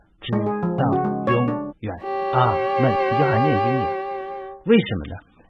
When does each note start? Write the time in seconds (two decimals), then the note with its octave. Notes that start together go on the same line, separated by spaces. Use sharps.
0.33 G#3
0.46 G#4
0.63 F3
0.78 C#3
0.92 F#4
1.05 G#3
1.27 C#5
1.48 D4
2.03 G4 C#5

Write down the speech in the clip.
直到永。远阿门，你就好像念经一样。为什么呢？